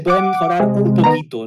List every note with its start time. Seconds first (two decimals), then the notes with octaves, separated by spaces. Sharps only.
0.08 F#5 D6
0.60 C3 G#3
1.04 D#3 B3 A#5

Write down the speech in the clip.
puede mejorar un poquito